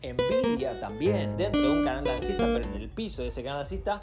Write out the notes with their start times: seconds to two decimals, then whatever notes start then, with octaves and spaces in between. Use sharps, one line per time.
0.19 B4
0.32 C5
0.44 A#3
0.60 F#4
0.89 A4
1.06 G#2
1.54 D4
2.06 B4
2.22 F#4
2.39 A#3
2.63 G2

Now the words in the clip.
Nvidia también dentro de un canal alcista, pero en el piso de ese canal alcista.